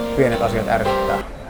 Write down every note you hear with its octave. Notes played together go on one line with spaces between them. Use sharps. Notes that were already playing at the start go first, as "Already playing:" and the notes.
Already playing: F3 A#3 F4 A#4 C5 D5
G2 D3 G3
G2 F3 C4 G4 A#4 C5